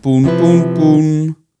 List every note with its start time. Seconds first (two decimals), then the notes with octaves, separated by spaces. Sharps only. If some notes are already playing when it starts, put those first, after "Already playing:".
0.24 C3 F3 E4 B4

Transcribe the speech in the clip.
Poen, poen, poen.